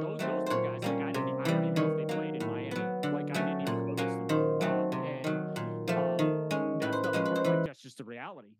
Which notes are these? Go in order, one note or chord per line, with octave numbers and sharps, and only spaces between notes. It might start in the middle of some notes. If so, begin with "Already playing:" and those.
Already playing: D#3 C#5
F#3 A3 C4
A#2 C5 C#5
G3 A#3 C#4
C3
E3 G3
D#3 C#5
F#3 A#3
A2
F#3 B3
D3
F#3 A3 C#4
A#2
F#3 A#3 C#4
D#3 C5
F#3 A3 C4
C3
D#3 F#3
A#2
F3 A3
D#3
G#3 C#4
A2 B4
C5
B4
F3 G#3 C#4 C5
B4
C5
E3 B4